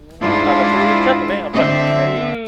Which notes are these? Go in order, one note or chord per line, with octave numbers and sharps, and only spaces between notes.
G#2 G#3 D4 E4 F4
D3 C4 E5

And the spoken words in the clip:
うん。ただそう言っちゃうとね、やっぱりいきなり、うん。